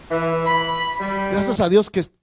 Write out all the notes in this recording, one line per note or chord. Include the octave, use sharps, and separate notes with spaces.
E3
B5
G3